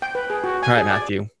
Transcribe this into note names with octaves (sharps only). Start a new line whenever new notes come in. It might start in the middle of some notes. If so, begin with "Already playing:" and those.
G5
B4
G#4
F#4
G#5
G#4
D5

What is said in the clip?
All right, Matthew.